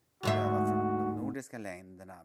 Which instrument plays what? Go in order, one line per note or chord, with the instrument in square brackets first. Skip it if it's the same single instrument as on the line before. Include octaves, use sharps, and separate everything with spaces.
[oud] D2 G#2 E5 [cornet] F#4